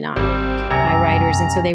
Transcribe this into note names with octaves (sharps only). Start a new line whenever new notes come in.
G#1 G3 C4
G1 C2 F#2 C3 C#4 A#5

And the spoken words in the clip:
not by writers. And so they